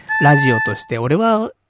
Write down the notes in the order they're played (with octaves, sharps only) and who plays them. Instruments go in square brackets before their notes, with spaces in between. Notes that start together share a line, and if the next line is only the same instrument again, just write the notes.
[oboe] A5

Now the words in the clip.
ラジオとして俺は